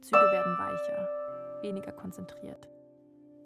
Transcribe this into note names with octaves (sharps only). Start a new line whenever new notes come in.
D5 E6